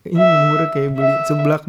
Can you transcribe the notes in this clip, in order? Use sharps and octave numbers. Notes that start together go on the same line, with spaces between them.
E5
E5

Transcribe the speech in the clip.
Ini murah kayak beli seblak